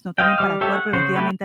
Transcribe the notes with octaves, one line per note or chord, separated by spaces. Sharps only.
C5 D#5 F5 G5
G3 D6 F6
G4 A4 C#5 E5
F#5
C#3 F#4 C5
A3 E4 F#4 G4 B4